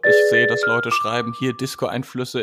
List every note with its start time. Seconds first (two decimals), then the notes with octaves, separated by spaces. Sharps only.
0.03 G#4 B4 D5 A6
0.34 A6
0.63 F6
0.91 D6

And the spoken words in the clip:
ich sehe, dass Leute schreiben, hier Disco-Einflüsse